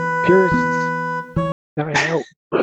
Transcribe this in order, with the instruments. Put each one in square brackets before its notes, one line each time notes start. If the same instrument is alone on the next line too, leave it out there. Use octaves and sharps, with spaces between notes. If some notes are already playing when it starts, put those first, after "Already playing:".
Already playing: [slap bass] E3 B3 [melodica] B4
[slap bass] E3 B3
[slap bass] E3 [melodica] C#5